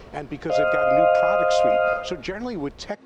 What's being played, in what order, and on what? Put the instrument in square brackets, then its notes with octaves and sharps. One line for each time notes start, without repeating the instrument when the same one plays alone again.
[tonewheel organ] C5 D#5 F5